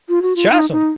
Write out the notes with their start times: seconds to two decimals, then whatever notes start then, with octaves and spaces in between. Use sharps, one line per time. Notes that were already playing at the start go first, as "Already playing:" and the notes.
0.09 F4
0.22 F#4
0.36 F4
0.51 D#4
0.72 D#4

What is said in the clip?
з часом,